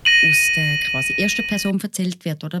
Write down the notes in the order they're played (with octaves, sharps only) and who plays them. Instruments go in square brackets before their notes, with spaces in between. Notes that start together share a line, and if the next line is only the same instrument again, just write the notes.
[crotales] A#6 D#7 F#7